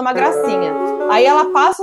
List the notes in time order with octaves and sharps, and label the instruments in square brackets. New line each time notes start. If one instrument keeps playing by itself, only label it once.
[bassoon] F#3 [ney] A4
[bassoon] F3
D3
C#4
[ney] G#4
F#4
G#4
[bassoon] D4 [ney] F#4